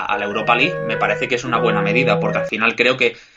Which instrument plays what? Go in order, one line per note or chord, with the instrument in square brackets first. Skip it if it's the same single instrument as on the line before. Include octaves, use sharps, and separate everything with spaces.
[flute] B4
[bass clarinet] D#3 [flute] D#5
[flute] C#5
B4
E4
[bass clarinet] E3 [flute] F#4
[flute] D#5
C#5